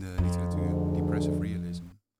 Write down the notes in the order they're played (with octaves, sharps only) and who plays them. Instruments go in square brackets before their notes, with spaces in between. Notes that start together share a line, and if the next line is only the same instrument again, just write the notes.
[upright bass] F2
[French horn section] D2 G#2 D3